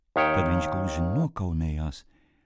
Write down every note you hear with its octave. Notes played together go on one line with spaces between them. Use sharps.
D#2 D#3 C#5 E5 G5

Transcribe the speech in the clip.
Tad viņš gluži nokaunējās